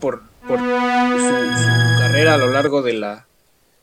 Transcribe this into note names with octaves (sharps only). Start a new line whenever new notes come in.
B3
G#6
A#2 E3